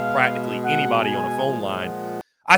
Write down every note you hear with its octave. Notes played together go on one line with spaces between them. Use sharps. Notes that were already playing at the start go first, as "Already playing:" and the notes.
Already playing: B2 G#3 F5
F#5
G#5
A#2 F3 G#3
F#5